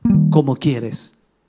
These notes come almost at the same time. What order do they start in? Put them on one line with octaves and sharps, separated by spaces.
A#3 G3 D#3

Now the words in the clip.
como quieres.